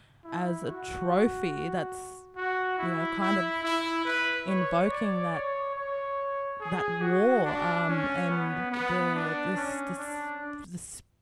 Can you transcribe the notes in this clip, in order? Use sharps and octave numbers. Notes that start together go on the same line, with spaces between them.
E4
F#4
F#4
E4
E4
E4
B4
C#5
D5
C#5
C#5
G#4
F#4
D4
C#4
B3
B3
D4
C#4
D4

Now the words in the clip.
as a trophy. That's, you know, kind of invoking that that war um, and the this this this